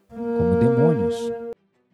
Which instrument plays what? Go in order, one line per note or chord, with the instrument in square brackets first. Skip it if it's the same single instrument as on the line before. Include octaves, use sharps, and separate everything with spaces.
[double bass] A#3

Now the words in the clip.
como demônios.